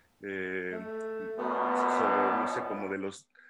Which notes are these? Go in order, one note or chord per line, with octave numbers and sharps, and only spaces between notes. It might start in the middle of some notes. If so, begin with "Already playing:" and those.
A3
A#1 F#2 B2 B3